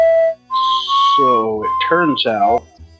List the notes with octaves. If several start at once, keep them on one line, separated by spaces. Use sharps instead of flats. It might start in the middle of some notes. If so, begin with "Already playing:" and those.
Already playing: E5
C6
C#6
C6
F5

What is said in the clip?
So it turns out,